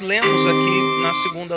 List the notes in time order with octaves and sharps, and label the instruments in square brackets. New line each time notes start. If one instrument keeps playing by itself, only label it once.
[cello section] D#3 C4 [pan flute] G4 [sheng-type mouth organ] C6 D6